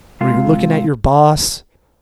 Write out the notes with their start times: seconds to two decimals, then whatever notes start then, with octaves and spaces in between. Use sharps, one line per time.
0.21 C3 G#3 F4 F5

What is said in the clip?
Or you're looking at your boss.